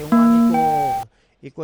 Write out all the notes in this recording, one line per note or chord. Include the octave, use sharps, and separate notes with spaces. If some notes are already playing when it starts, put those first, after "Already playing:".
A#3
G5